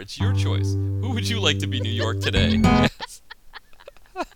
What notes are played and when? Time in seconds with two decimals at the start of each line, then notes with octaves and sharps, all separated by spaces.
0.20 G2
2.36 F1 C#7
2.64 G#3 B3